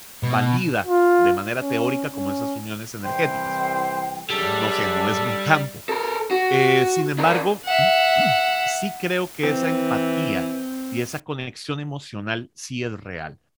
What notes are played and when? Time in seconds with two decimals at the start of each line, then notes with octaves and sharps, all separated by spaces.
0.23 B2
0.87 F4
1.60 C#4
2.14 C#4
3.04 C2 E3 C5 G5
4.30 F#2 G3 D4 G#4 A4
5.89 A4 A#4
6.31 F#4
7.19 D4 A#4
7.65 E5 F#5
9.43 E3 C4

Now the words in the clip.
valida de manera teórica como esas uniones energéticas. No sé, no es mi campo. Eh, sin embargo, sí creo que esa empatía y esa conexión emocional sí es real